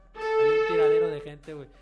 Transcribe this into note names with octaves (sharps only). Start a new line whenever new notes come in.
A4